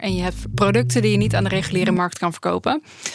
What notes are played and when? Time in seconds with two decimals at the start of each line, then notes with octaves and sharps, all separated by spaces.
0.09 G#1
0.53 B2
1.18 A1
1.54 D#3
1.81 A3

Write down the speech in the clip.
en je hebt producten die je niet aan de reguliere markt kan verkopen.